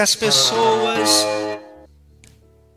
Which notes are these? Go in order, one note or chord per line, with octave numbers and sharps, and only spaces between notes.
C#3
C3
B2
A#2
B2
A#2
G#2